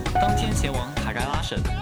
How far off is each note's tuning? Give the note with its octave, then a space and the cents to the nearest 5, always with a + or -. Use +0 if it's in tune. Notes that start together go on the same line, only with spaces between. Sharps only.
F#5 -15